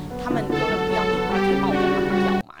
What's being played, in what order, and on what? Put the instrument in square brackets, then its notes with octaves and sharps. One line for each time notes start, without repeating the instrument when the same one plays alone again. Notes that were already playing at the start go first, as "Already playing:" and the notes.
Already playing: [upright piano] D3 F#3
B3
D3
[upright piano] D3 [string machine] A4
[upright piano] F#3
[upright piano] F#3 [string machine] A4
[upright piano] B3
[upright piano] G3 [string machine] G4
[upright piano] C#3
[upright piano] D4 [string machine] F#4
[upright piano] D4
[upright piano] G3 [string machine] F#4